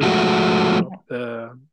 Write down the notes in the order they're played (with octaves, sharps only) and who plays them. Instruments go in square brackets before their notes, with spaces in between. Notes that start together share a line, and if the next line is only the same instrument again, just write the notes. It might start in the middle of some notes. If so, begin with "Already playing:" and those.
[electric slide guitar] F3 G#3 A3 F#4